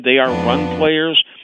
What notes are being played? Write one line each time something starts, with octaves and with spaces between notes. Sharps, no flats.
F2 B3 D4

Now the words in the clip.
They are run players.